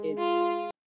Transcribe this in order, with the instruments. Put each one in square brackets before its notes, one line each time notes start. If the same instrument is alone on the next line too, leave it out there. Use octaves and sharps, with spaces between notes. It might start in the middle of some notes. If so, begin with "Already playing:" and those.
Already playing: [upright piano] G#3
[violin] F4